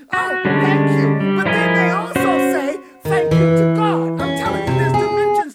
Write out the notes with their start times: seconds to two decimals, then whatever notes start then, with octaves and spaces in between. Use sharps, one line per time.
0.13 F#4
0.45 D3 G3 G#3 C#4 D4
1.20 G3
1.46 F3 E4 A#4 D#5 G#5
2.16 C#4 F#4 C5
3.05 D#3
3.31 E3
4.19 C#4
4.46 G3
4.67 C3
4.94 G#4